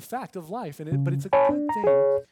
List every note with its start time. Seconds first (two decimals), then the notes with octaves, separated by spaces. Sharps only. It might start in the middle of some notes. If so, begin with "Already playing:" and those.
0.92 C#3
1.33 C#5 G#5 A5 B5
1.49 D4
1.69 A#5
1.84 G#4 C#5